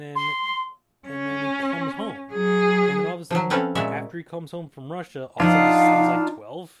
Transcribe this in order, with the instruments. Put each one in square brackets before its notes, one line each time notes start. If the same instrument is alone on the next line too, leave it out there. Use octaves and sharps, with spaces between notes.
[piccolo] C6
[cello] C#4
F#3 G#4
[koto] F3 F#3
C4 C#4 A4 B4 F5
A#2 G#3 F#4 E5
[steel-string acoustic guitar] F3 F#5 [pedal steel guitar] D4 F4 [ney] D#4 [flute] F5